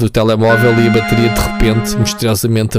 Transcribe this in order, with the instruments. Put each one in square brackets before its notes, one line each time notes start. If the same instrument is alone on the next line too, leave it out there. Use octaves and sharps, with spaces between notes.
[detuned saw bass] G#3 [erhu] F5 [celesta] F#6